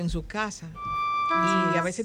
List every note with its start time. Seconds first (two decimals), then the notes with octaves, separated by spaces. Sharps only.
0.80 D6
1.30 E4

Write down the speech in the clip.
en su casa. Así y a es. veces